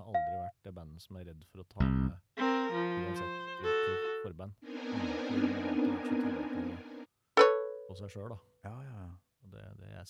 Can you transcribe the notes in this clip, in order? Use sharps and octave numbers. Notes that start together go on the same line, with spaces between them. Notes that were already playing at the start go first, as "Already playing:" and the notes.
F5
C2
C4 A#4
F3
C5
F#4 A4
B3 C4 D4 D#4 A#4 G#5
A4 B4 C#5